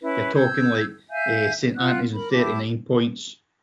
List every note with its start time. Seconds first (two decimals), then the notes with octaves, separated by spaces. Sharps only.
0.01 C#4 E4 B4
0.35 E6 G6 G#6
1.10 E5 F5 G#5 G6
1.78 F4 F#5 F#6
2.13 A#4 B5
2.33 E4 G4 A5 D6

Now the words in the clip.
You're talking like uh, St Anthony's on 39 points,